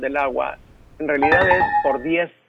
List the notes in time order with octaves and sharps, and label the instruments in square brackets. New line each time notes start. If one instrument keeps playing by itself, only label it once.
[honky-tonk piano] G5
A6
A#6
A5
G#5